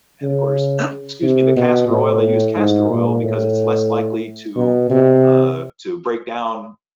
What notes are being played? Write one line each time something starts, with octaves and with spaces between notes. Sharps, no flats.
C#3
C3
B2
A2
G#2
A#2
A2
B2
C3